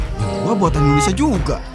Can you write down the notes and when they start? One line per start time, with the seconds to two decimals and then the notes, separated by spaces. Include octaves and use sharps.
0.12 G4
0.17 B2 G3 A#3 G#4
0.74 G#4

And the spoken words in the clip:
yang gue buatan Indonesia juga.